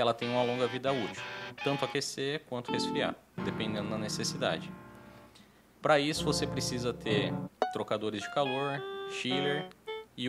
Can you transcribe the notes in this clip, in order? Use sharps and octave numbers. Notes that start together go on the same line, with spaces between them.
D4 G4
G2 C#4
B2 G3
D5 G#5
E1 A4
C2 G2 A#2 D#3 F#3
C#2 A#2 D3 F3
B1 D3 F3 F#3 C#4
F#5
F5
G#5
G4
F#3
A4